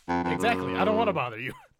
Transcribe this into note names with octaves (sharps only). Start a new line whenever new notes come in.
F2
F2
F#2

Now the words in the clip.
Exactly. I don't want to bother you.